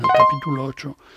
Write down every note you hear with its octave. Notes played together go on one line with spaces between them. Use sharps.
C6
F#5
D#5
C6